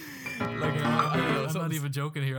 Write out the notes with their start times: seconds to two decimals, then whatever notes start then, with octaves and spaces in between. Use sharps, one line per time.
0.26 D7
0.40 A#1
0.63 A#1
0.85 A#2
0.99 D6
1.14 C2
1.29 A3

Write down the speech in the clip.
Like, Yeah, uh, like I'm, I not, know. I'm not even joking here.